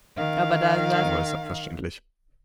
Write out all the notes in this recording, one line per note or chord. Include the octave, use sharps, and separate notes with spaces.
D#3 F5